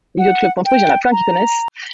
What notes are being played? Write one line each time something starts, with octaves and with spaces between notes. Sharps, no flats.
F#5
G5
A#5